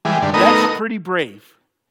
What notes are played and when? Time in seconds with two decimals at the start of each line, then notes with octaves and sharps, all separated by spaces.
0.05 E3 G3 G#3
0.22 G2 D3
0.34 A3 B3 D#4 A#4 D#6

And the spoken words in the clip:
That's pretty brave.